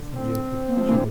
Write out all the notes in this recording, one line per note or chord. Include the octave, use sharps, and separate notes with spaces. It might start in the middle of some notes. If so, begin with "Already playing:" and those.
Already playing: D3
C4
F3
D3 E3